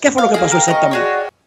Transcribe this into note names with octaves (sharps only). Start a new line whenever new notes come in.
F5
A#3 D4 G#4 A4
A#4 F5 G5
D#5 C#6
F#4 G#4 C#5 D5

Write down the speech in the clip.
¿Qué fue lo que pasó exactamente?